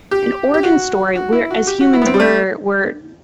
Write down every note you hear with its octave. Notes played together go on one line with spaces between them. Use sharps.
G4
G4
F#4
F#4
E4
F#4
G4
F#4
E4
B3
C4
G3
A3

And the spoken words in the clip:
An origin story, we're as humans we're we're